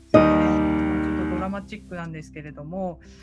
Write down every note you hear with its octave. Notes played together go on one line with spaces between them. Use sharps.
D#2 D#3 G3 D#5